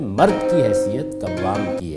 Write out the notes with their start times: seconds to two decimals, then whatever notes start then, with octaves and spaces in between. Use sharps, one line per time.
0.18 C#4
0.29 C4 D#4
1.27 D#4
1.37 C#4 F4
1.55 C4 D#4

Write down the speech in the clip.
مرد کی حیثیت قوام کی